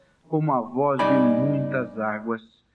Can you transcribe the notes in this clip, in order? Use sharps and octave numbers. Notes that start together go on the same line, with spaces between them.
G2 D#4 D5 G#5 B5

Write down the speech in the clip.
como a voz de muitas águas.